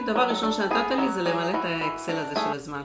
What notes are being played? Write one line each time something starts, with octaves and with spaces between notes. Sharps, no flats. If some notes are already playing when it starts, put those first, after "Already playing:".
Already playing: B4
F#3
A4
D4
B3 G#4
F#3 F#4
F#3 G#4
E3 F#4
E3
D4
A3 G#4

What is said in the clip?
דבר ראשון שנתת לי זה למלא את האקסל הזה של הזמן.